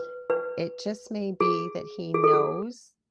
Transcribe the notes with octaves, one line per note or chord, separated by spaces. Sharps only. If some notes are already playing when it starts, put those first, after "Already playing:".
Already playing: B4
B4
G#4
G#4
A4
G#4